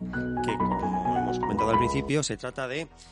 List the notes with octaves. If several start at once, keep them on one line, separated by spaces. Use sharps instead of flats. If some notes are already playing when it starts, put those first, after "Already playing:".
Already playing: B1
B2 F#6
F#3 G#5
A#5
B1 B5
A#5
B1 G#5
G#5
B2 G#5
F#5
F#3 F#5
A#5
C#2
B5
C#2 B5